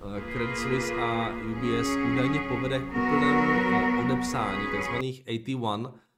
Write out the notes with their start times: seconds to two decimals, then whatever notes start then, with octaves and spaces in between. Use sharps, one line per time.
0.15 A#3 F4 G#4 B4
1.53 F#3 C#4 G#4
2.89 F#3 B3 F#4 A#4
4.26 F#3 C#4 G#4 B4